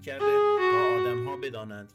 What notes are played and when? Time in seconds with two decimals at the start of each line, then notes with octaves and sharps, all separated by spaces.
0.20 G#4
0.59 F#4